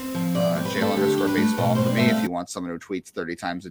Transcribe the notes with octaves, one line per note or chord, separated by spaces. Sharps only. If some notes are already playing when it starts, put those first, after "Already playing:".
Already playing: C4
F3
B2 D5
C4
B4
A3
A4
D3 G4
D4
B4
A3
B2
C4 C5
D5
A3 E5
F5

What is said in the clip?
Uh, jail underscore baseball for me if you want someone who tweets 30 times a